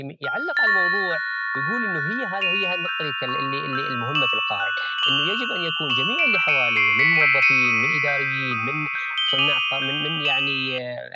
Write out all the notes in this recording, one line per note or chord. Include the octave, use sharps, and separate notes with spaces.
F6
A6
C#6 A#6
F#6
C#6
F#6
C#6 D#7 F7
E6 G6
C#6
E6 G6
D6 E7 F#7
F#6
F#7
D6 F7 G7
F#6
C#6 E7 F#7
D7 E7
E6 G6
C#7 D#7
C#6 C7 D7
B6 C#7
D#7
E6 G6 C7 D7
C#7 D#7
D#6
G6
D#6
G6
G7
F#7
D6 D#7 F7
G6
D6 E7 F#7